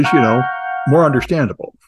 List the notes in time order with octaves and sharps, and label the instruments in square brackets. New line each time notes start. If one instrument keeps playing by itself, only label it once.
[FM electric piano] F5 F#5 A#5 C#6 F6 G6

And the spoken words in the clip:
is, you know, more understandable.